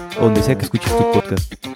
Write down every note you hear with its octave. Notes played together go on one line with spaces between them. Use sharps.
A3
A#3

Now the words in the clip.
o donde sea que escuches tu podcast,